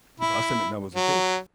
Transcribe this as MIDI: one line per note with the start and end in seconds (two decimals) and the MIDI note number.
0.20 0.69 64
0.95 1.37 54